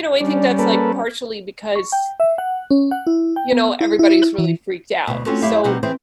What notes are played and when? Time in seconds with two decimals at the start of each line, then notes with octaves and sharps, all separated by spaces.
0.20 G3 C#4 D4
0.59 A#3 A4 B4
1.76 C#6
1.92 G5
2.20 E5
2.38 F#5
2.71 C#4
2.91 F#5
3.07 E4
3.36 G5
3.53 B3
3.81 E4
3.99 E4
4.38 E3
5.07 D2 B2
5.26 C4 C#4 F4 F#4 A4
5.42 F#2 A3 E4 G4 E5 F5
5.64 B2 F3 G3 C4 D#4 F#5
5.83 E3 C4 E4 G#4 C5